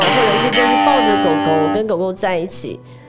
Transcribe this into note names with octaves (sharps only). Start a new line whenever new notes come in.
C3 D#3
G2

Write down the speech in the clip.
或者是就是抱着狗狗跟狗狗在一起，